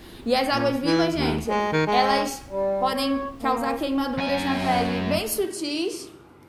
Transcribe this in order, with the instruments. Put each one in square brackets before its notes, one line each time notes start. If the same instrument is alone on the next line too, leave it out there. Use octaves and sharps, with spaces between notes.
[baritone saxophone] A#2
E3
D#2
G#3
D#3
G#3
[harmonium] G3
C#5
A#3
[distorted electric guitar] F#2 G#5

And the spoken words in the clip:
E as águas vivas, gente, elas podem causar queimaduras na pele bem sutis,